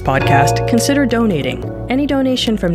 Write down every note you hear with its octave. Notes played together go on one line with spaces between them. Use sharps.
A#2 D4 C#5 A5 D#7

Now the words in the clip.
podcast, consider donating. Any donation from